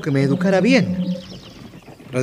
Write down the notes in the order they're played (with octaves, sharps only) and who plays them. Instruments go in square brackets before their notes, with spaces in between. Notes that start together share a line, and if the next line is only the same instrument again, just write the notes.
[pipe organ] F3 F#3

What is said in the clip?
que me educara bien. Pero